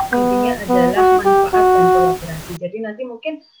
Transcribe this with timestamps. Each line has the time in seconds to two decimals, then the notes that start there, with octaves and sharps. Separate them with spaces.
0.12 B3
0.69 B3
0.97 F#4
1.26 G4
1.54 F#4